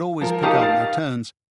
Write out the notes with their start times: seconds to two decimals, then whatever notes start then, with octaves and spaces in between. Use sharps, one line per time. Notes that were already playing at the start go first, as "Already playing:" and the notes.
0.21 F3 A#4
0.43 D#4 G4 A#4 F5 A5 D#6
0.61 F5 A6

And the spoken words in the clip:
always pick out my tones